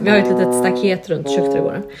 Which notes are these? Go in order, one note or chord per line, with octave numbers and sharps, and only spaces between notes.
B2
C#3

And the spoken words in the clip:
vi har ju ett litet staket runt köksträdgården.